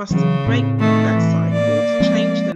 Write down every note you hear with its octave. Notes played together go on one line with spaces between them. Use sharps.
C#3 E3 F#3
A2 C4
D#3 A3
E3
A#3 D5
F3 G#3 C4